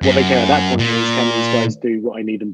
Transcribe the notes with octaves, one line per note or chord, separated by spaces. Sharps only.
F#2
A#2